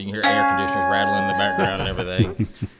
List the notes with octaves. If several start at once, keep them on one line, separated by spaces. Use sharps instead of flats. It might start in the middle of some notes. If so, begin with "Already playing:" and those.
C#4 F5 G#5